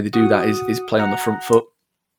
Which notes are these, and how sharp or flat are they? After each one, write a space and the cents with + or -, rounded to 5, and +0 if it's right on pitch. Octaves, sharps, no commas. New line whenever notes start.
F#4 +0 F#5 +0 D#6 +0
F#5 +0 A#5 +0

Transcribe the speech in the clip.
they do that is is play on the front foot.